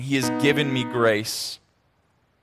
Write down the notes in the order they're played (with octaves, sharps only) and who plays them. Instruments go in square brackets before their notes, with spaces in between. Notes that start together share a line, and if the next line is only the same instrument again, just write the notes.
[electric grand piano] B3 D#4